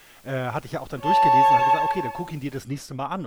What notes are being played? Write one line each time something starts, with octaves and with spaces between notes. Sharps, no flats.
C#5 A5